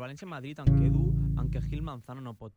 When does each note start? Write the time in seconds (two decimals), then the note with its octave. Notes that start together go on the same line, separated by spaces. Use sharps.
0.66 A1 C#3